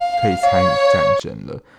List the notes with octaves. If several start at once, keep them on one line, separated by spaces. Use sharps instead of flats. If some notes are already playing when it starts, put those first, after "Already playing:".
Already playing: F5
C#5